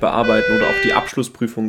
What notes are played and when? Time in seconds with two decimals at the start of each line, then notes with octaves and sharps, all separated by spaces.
0.22 B4
0.61 G4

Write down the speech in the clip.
bearbeiten oder auch die Abschlussprüfung.